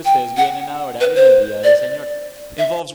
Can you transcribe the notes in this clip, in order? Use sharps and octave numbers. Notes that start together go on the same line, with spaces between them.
G5
F#5
B4
C5
D5
E5